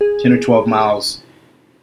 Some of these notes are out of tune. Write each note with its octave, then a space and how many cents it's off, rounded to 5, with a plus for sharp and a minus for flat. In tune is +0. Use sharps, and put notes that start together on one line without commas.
G#4 -10